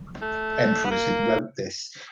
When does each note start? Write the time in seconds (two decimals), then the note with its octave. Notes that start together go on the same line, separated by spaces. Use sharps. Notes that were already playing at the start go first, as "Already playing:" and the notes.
0.22 A3
0.84 B3
0.91 A#3